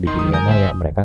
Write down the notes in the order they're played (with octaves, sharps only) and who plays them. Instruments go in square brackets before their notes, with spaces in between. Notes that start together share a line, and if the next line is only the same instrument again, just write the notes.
[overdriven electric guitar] D#3 [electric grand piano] C6
[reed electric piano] D3 G3 A3 [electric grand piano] D#6
[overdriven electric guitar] A#4 [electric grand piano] G#5 D#6 G6
[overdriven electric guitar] C4 E5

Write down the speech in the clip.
di dunia maya mereka